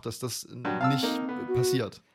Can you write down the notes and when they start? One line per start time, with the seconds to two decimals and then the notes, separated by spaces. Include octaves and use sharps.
0.65 G2 F#3
0.81 C4 F5 A5 E6
1.03 A#3 D#4
1.29 B3
1.48 F#4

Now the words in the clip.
dass das nicht passiert.